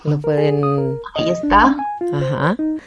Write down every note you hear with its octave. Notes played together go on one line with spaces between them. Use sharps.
D3
A#4
G#4
D#6
A#4
D#5
D4
G#5
F4
C5
D#4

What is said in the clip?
Lo pueden... Ahí está. Ajá,